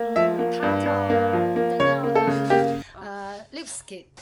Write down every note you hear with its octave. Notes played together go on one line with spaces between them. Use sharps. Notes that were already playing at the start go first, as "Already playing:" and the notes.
Already playing: A#3
F3 E5
A#3
G2
G2
A#3
F3
A#3
C#3 C#5
A#3
A4
C#3
A#3 G4